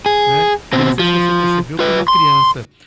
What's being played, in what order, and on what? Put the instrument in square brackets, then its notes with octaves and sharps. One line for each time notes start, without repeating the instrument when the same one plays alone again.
[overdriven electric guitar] G#4
B2 C4
F3
F4 B4
C6